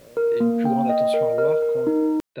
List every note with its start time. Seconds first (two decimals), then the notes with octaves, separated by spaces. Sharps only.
0.17 A#4
0.40 A#3
0.65 G5
0.90 D#5
1.14 A#4
1.38 A#4
1.62 A#4
1.87 D#4